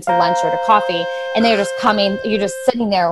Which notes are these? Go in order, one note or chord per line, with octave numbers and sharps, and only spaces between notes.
C5 F5 A#5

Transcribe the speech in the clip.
to lunch or to coffee, and they're just coming. You're just sitting there